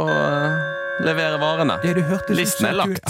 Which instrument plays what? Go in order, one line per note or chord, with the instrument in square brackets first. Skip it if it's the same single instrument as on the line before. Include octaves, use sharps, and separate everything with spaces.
[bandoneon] F4 C#5 [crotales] G6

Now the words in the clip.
uh, levere varene. Ja, det hørtes Listen er lagt.